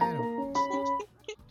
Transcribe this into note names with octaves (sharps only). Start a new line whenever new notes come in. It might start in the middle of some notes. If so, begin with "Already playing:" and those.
A#3 A#5
A#3
C#4
C#4 B5
C#4